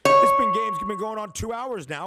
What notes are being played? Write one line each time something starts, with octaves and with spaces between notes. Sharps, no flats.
C#5